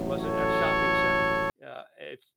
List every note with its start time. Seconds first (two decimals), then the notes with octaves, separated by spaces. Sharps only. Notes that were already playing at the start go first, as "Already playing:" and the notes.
Already playing: A1 A2 F#3
0.21 A4 C#5